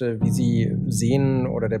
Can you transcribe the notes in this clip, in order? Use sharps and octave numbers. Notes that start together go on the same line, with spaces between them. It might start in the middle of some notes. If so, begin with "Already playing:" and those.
A1 A#2 D3 F#3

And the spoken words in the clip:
äh, wie Sie sehen oder der